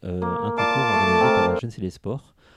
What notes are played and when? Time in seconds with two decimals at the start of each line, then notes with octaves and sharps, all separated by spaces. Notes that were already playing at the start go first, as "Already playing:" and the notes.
0.22 A#3
0.58 F4 D5 F5 A5 D6
0.93 A3
1.21 C4 A#4